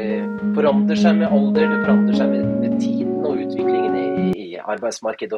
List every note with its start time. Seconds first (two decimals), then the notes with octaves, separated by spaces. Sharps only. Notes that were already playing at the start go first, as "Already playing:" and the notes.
Already playing: G#3
0.10 A#4
0.38 G#3
0.68 G#3
0.97 G#3
1.26 G#3
1.55 A#4
1.84 G#3
2.13 C#4
2.43 A#2
2.72 C#4
3.01 F#4
3.30 C#4
3.59 F#4
3.88 C#4
4.17 F#3